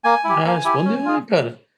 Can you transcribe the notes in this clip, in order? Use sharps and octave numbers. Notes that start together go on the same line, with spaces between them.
A#3 G#5
E4 G4
A#3
E4 G4
C#4
F4 G#4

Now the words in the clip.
Ah, respondeu, né, cara?